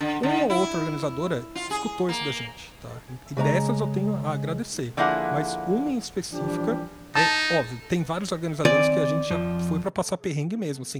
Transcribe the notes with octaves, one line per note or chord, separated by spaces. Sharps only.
D3
D3
E4
F4
G#4
A#3
C#3 G#3 D5 A#5
D3 F3 A#3 E4 G#4 F#5
E3 F3 G3 D4 G4
D#4 A5
D#3 C4 D5 G#5
F2 F3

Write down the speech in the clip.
Uma ou outra organizadora escutou isso da gente, tá? E dessas eu tenho a agradecer, mas uma em específica é óbvio, tem vários organizadores que a gente já foi para passar perrengue mesmo, assim,